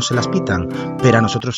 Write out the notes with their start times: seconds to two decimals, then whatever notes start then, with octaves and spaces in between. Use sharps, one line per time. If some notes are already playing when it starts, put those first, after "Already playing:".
Already playing: D5
0.12 F2 C3 E3
0.70 G2 E3
0.99 G4